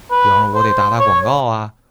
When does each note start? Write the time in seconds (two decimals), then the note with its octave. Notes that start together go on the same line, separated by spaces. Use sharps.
0.11 B4
0.55 C5
0.99 C#5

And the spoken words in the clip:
比方说我得打打广告啊，